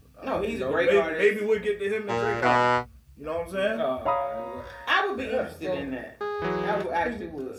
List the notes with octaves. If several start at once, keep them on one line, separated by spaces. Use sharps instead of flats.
A#2
B2
C#5 F5 A#5 B5 D#6
G#4
E3 F#3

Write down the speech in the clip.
No, he's a You know, great maybe, artist. Maybe we'll get to him and Drake album. You know what I'm saying? Uh, I would be Yeah, interested so- in that. I would actually would.